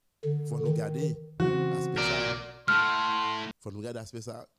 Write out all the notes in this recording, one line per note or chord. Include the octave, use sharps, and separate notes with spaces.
D3
D#3
C#3 E3 F#3 C4 F#4
B1 A#4 D5
A2 F#5 C6 F6